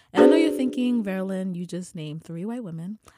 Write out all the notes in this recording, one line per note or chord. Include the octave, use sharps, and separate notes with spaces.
D4 F#4 G#4 B4 C5 D5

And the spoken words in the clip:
And I know you're thinking, Veralyn, you just named three white women.